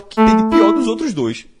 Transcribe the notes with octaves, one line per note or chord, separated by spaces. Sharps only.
A3
E4